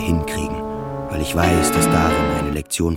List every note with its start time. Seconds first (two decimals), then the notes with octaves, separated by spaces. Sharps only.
1.43 A#3 C#4 D4 F#4 A4
1.75 D#3 E3 A3
2.09 E2 D4 C5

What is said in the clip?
hinkriegen, weil ich weiß, dass darin eine Lektion